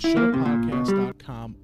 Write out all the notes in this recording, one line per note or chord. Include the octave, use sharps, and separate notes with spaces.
E4
A#3
C3
A#2
B2
G3